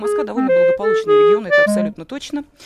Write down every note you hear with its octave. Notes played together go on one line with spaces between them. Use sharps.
G#4
C4
C5
A4
G#4
D5
G#3